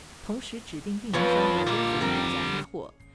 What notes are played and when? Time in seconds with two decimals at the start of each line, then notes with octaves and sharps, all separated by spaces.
1.13 F2 B3 C#4 F4 B4
1.67 A#2 D3 D#3 G3 A#3
2.01 F2 A#4 G5